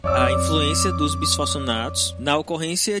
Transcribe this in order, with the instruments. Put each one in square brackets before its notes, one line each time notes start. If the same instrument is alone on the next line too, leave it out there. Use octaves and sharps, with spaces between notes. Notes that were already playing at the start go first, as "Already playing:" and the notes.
[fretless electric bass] F2 [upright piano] C#5 D5 E6 [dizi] D6